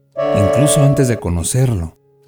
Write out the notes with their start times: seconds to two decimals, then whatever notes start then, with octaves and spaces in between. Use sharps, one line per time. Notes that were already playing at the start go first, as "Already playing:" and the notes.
0.18 D3 C#5 D5 E5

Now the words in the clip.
incluso antes de conocerlo,